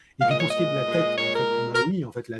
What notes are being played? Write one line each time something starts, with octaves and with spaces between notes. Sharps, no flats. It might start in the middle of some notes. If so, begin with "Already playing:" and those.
A#2 G#3 F5
D#5
C#5
D#5
A#2 G#3
A#2 G#3
A#2 G#3 C#5
A#4
A#2 G#3
A#4